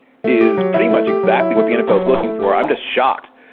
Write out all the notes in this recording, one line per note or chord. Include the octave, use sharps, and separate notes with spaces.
A3
G4
F#3
E4
A3
G4
F#3
E4
A3
G4
F#3
E4
A3
G4